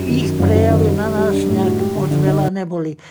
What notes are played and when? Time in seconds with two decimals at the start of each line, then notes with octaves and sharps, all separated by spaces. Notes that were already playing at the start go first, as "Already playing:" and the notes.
Already playing: F#2 G4
0.08 D#3
0.24 F#2
0.39 F#1
0.55 F#2
0.70 D#3
0.86 G3
1.02 G3
1.17 G3
1.33 D4
1.48 A2
1.64 F#4
1.79 G4
1.95 D3
2.11 D3
2.26 D#4